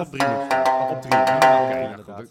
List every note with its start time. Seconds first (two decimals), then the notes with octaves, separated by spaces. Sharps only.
0.20 C#3
0.51 C3
0.66 C3
1.12 C3
1.27 C3
1.42 C3